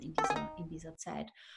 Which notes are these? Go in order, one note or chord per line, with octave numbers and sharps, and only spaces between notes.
A4
G4
G#4
D#4